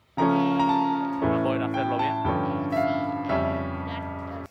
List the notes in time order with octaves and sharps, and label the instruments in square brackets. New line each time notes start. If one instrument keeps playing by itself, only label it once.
[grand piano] C#3 F3 A3 C#4 A#5
A#5
A5
A2 E3 A3 C#4
G5
A5
G2 D3 F3 C#4 G5
E5
F5
F2 C#3 G3 C#4 E5